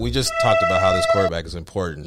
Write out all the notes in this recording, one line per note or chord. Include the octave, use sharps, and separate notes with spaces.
E5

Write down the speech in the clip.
We just talked about how this quarterback is important.